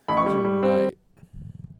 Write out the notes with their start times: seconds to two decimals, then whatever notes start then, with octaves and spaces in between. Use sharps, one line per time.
0.08 A1 B5
0.17 C#6
0.26 G3
0.44 G3
0.63 C4